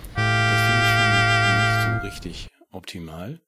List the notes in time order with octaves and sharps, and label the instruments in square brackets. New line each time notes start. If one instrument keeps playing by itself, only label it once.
[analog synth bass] A2 [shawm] G4 [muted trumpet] F5